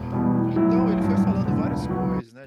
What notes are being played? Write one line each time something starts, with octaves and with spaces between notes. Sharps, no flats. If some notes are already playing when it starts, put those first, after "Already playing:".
Already playing: E1
E2 B2 G3
A2
F#3 A3 E4
A1
G2 F#3
E1
E2 D3 A3
C#2
B2 F#3 B3 F#4